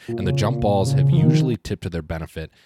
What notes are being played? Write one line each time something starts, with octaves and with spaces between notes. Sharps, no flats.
A#2
C#3
A#2
A#2
C#3
F3
D#3